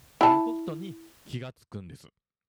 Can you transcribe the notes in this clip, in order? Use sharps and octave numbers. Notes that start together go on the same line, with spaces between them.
E4 A5